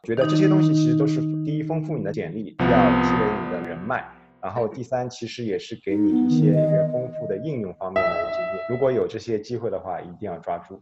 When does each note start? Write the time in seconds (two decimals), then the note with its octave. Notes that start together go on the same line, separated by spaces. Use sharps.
0.17 D#3 D#4
2.59 C2 F3 B3
5.89 D#4
6.11 B3
6.30 D#3
6.54 D#5
7.96 E5